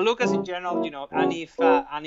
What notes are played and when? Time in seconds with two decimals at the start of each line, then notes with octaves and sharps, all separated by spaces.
0.22 F#2 C#3 E3 G3
0.67 F#3 A#3 E4
1.13 E2 C#3 F#3 C#4 F#4
1.58 C#4 F#4 B4